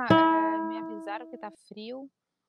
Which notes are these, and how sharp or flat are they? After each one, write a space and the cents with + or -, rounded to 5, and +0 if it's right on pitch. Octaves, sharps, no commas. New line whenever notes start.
E4 -25